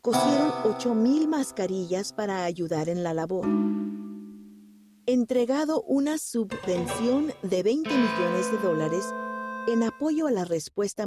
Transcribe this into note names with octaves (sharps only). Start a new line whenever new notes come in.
C3 B3 E4
G#3 D4 D#4 F#4
C5 A5 C6
F#3
F2 B3
E4 G#4 C#5 D5 E5 G5
A3 B4 C5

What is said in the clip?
cosieron mil mascarillas para ayudar en la labor entregado una subvención de 20 millones de dólares en apoyo a la respuesta